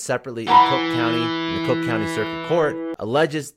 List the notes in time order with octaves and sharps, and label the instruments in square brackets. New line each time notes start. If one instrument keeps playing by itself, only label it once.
[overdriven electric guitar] E3 [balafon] F#5 A#5 B5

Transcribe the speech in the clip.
separately in Cook County in the Cook County Circuit Court alleges